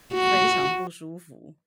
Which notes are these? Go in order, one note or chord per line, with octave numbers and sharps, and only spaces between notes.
F#4